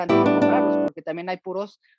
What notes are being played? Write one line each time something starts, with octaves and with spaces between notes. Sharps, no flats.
A2 G3 B3 E4 G4
D4
D4